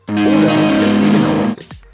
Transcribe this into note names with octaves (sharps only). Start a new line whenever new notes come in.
G#2
D#4
D#3
D#4
G#2
C#4
G#2 B3
D#3 G#3
A#3
G#2